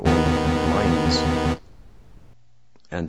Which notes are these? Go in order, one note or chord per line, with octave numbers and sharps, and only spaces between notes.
D#2 D#3 B3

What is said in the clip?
own minds. And